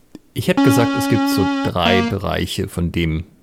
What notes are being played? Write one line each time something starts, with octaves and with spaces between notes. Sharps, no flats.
C#4
A#3